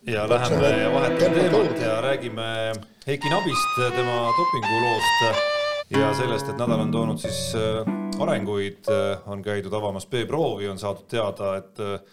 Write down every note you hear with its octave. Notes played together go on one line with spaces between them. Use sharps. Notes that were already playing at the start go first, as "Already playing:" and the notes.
E3 C4 D#4 E4 B4
A#5
D#6
F#4
C6
A5
A#5
D5
C#3
D#3 G3 A#3
B1 F2 C#5 D5
G3 B3 D4 E4 F4
C#5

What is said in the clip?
ja läheme ja vahetame teemat ja räägime Heiki Nabist, tema dopinguloost ja sellest, et nädal on toonud siis arenguid, on käidud avamas B-proovi, on saadud teada, et